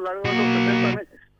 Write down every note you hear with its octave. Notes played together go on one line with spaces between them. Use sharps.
B1 A#3 F#4